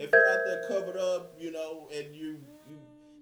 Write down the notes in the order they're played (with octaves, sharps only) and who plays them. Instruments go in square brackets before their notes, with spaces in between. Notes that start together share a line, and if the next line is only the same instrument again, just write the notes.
[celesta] A#4 C5 E5 G6 G#6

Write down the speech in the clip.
If you're out there covered up, you know, and you you hmm.